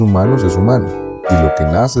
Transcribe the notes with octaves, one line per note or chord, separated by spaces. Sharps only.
D4 E4 G4 A4 B4 C5
A#4 C#5 D#5 F#5 D6 F6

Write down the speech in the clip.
humanos es humano, y lo que nace